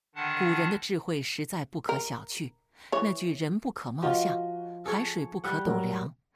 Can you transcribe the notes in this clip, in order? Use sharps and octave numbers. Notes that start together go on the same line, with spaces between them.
D3 D#3 D4 F#5 A5
A#4
E3 C#5
F3 F4 F#4 D#5
G#4 A4 C#5
G3 F#5
F#3 A#4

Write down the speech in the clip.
古人的智慧实在不可小觑。那句“人不可貌相，海水不可斗量”，